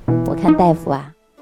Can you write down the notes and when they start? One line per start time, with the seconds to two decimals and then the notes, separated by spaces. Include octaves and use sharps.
0.08 B2 E3
0.48 D#4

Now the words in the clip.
我看大夫啊，